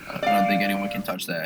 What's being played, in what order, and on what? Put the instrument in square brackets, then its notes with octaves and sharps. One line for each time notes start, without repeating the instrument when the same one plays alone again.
[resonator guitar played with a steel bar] D5 F5